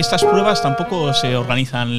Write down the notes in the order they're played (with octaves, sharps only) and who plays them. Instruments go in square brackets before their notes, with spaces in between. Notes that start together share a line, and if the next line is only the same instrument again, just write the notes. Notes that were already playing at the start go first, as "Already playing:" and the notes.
Already playing: [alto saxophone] A#3
[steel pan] G#4
[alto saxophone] B3
A#3
F#3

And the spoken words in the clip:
estas pruebas tampoco se organizan,